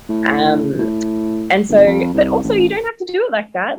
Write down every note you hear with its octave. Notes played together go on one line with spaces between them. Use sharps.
A2
A2
G1
F2
C2
A1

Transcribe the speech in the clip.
Um, and so, but also you don't have to do it like that.